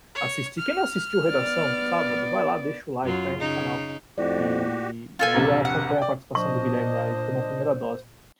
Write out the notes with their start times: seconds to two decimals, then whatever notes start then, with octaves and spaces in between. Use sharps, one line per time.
0.15 C#5
0.58 F6
1.29 B3 D5
3.03 F#2 F#3 F4
3.39 C#3 D#4
4.18 F2 A2 F#4 G4 D5
5.19 F4 A4 G#5
5.34 E1 A#1 C3
5.65 F#5
5.98 D5 G5
6.35 A#2 D4 C5 D#5 C#6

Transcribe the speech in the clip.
assistir, quem não assistiu Redação, sábado, vai lá, deixa o like, tá aí no canal, e, e aí acompanha a participação do Guilherme aí, que tomou a primeira dose.